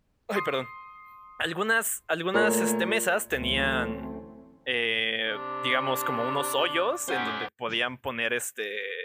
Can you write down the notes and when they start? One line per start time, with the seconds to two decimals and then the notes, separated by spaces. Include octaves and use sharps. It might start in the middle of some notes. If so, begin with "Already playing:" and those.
0.36 C6 D#6 C7
2.34 A#2 A3 C#5
3.30 D2 E3 F#3 A3 C4 C#4
5.27 C3 D4
7.09 C#4 G4 C5 F#5